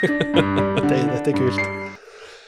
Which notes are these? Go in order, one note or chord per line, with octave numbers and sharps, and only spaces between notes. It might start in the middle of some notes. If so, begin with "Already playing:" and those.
Already playing: A#6
D4
G2
G3
D3
D4
G2
G3 C7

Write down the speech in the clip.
Det, dette er kult.